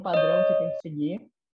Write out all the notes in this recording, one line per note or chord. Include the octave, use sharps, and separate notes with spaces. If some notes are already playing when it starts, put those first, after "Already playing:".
C#5 D#5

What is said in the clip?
padrão que tem que seguir,